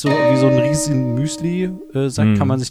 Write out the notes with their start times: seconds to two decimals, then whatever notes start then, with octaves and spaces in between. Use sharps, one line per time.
0.06 D#4 D5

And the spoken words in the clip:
so wie so ein riesen Müsli-Sack, Mhm. kann man sich